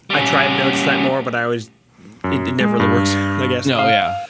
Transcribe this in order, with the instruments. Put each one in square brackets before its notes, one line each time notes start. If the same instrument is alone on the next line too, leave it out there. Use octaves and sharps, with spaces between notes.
[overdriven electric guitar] G3 C#4
[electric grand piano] F#2
G#3
G2
F5